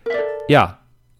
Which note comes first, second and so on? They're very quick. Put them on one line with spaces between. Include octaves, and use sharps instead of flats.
A#4 E5 D5 A4